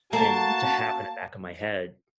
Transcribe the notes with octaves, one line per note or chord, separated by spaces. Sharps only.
A#3 F#4 A5